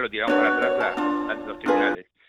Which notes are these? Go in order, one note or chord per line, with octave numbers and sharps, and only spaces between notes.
D4 F#4 B4 C#5
C#5
A5
D4 F4
D4 F4 G#4 B4